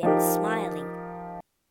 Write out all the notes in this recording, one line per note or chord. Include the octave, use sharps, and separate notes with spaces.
F3 D#4 G4 A#4